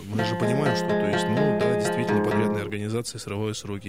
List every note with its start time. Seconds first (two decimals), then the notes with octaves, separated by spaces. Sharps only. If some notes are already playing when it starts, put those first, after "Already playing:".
0.19 F3
0.42 G#3
0.66 F3
0.89 G#3
1.13 F3
1.37 G#3
1.61 G#3
1.85 F3
2.08 G#2
2.31 G#2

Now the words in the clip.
Мы же понимаем, что, то есть, ну, да, действительно, подрядные организации срывают сроки.